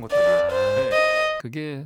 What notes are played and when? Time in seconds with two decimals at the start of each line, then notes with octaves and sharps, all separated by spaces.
0.11 D5
0.52 C5
0.93 D#5